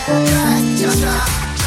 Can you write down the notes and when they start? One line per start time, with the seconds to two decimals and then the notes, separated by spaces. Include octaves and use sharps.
0.07 D3 D5
0.44 A#3
0.79 G3